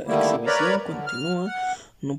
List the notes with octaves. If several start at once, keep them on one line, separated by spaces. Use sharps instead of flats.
D3 D#3 G3 A3 A#3 E4
A#4 B4 C#5 D5 A#5 B5
D3
F6
F#5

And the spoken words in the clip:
exhibición continúa, no